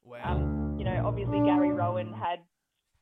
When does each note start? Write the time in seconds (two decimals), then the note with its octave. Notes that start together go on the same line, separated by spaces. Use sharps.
0.24 D2
0.79 A#1
1.29 D4
1.73 A2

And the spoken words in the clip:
Wow. Um, you know, obviously Gary Rohan had,